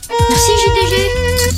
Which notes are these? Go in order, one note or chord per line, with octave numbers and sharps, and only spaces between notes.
A#4
B4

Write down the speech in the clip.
Merci JDG.